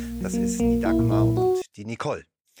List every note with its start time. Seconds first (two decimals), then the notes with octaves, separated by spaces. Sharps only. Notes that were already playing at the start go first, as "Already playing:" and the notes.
Already playing: B1 A#3
0.21 F#3
0.34 A#3
0.60 B1 A#3
0.86 E4
0.99 A#2
1.12 E4
1.37 F#4